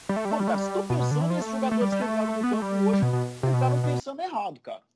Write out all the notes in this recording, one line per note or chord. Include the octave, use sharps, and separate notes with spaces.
G3
A3
G3
A3
G3
A3
G3
B2
B2
D3
E3
F3
A3
A3
G3
G3
A3
B3
A3
G3
G3
B2
B2
C3
B2
B2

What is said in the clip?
Bom, cara, se estou pensando, esses jogadores que entraram no campo hoje entraram pensando errado, cara.